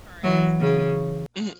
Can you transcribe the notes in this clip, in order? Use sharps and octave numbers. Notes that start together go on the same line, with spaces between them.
E3 F#3
C#3